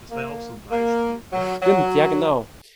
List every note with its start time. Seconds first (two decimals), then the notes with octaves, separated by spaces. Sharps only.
0.11 A#3
0.71 A#3
1.33 F#3
1.62 F#3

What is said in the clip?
Das war ja auch so ein Beispiel. Ne? Stimmt, ja genau.